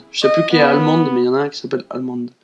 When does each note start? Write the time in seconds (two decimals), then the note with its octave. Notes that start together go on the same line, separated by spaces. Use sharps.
0.23 D#5
0.52 B3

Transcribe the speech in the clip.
Je sais plus qui est allemande, mais il y en a un qui s'appelle allemande.